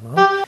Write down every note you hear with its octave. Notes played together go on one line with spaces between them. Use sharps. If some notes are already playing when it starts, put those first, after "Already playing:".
G4